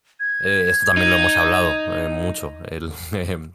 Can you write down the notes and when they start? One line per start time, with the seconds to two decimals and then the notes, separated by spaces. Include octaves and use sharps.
0.20 G#6
0.97 D#4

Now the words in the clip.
Eh, esto también lo hemos hablado eh, mucho, el,